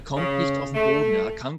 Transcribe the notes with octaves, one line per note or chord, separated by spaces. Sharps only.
C#3
A3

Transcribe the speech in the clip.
kommt nicht auf den Boden. Er kann